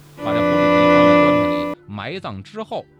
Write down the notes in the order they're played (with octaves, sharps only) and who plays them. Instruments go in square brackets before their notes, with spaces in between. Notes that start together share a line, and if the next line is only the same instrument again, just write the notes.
[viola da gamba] F2 D4 B4